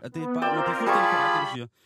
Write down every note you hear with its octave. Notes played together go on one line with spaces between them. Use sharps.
B3
C4 F4 A#4 D5 G5 E6
G3 F4 G#4 A5 B5 C#6